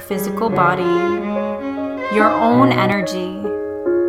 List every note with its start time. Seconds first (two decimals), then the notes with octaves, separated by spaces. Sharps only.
0.14 G3
0.50 D3
0.84 F4
1.21 G#3
1.62 C#4
2.01 C5
2.51 B2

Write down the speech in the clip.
physical body, your own energy,